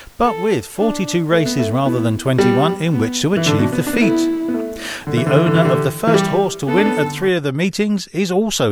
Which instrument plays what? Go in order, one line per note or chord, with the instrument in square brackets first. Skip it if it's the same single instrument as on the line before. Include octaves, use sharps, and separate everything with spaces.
[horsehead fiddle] A4
D4
[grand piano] A3
B3
A3
[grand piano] B3 [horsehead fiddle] E4
[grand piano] G3 [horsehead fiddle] B3
[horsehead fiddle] B3
[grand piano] E3
[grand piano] D3 [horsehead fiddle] D4
[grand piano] B2
B3
D4
B3
[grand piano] A3 [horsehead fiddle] E4
[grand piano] B3
B3
A3
D3
E3
D3
E3
D3
E3
[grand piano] D3 [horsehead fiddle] G4
[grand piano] E3
[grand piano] G3 [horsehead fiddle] G4
[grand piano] B3 [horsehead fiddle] A4
[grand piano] D4
B3
D3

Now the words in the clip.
but with 42 races rather than 21 in which to achieve the feat. The owner of the first horse to win at three of the meetings is also